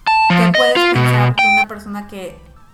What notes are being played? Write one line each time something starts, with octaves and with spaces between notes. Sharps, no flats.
A5
F3
D#5
F4
B2
G5